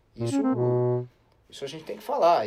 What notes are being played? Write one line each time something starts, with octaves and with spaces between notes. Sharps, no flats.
A#2
C#4
C4
B2